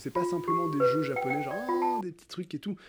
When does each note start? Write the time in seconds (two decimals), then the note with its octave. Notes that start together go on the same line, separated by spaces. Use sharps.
0.16 F4
0.48 G4
0.80 B4
1.16 G5
1.30 G5
1.51 D5
1.69 F4
1.82 A5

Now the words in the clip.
C'est pas simplement des jeux japonais, genre, ah, des petits trucs et tout.